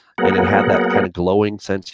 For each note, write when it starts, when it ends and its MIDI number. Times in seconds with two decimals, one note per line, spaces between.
0.18 1.05 54
0.18 1.05 58
0.18 1.05 59
0.18 1.05 68
0.18 1.05 70
0.18 1.05 78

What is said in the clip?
and it had that kind of glowing sense.